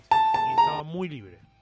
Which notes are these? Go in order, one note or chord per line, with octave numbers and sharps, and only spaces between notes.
A5
A5
A#5